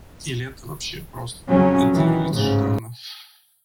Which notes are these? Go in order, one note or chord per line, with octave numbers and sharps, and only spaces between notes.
F2 C#3 F#3 C#4
D#3 E3
A1 G#2 C#3